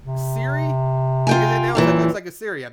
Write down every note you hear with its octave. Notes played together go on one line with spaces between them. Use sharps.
C3
F4 G5 G#5
F#2 A#2 E3